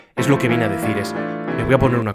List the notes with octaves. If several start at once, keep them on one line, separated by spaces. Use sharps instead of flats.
A2 F3 A3 C4 E4
E3 A#3 E4
A2 G3 D4 F4
E3 A3 D4 F4
C3 E3 A3 E4
A2 G3 C4 E4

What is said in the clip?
es lo que viene a decir, es, me voy a poner una